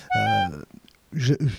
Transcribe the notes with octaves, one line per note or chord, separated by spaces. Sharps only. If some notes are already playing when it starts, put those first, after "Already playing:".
F#5
G5